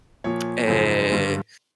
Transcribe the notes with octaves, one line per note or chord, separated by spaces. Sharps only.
A#2 F3 C#5
F#2 C#3 F3 C5
G2 D3 G3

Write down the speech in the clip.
eh,